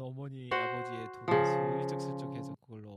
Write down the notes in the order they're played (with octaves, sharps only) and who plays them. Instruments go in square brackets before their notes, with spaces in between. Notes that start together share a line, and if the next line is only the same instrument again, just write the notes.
[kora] F#4 C5 F#5
C#3 F3